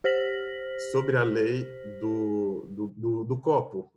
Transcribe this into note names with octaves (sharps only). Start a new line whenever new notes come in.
G4 C5 F6 A#6 B6 F#7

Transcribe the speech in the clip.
sobre a lei do, do, do, do copo.